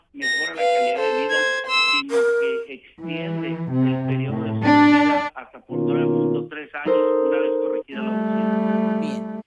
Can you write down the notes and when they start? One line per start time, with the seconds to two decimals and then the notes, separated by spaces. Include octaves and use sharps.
0.23 A#6
0.55 B4 F5
0.97 A4 C5
1.30 C5 G#6
1.67 C6 E6
2.11 A#4
3.01 E3
3.70 C3
4.28 A2
4.64 D4
5.71 B2 D#3 A#3 C#4 F4
6.86 D#4 A4 A#4 C5
7.96 G3 A3